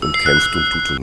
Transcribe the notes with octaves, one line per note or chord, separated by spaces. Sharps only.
E6
C7
F#6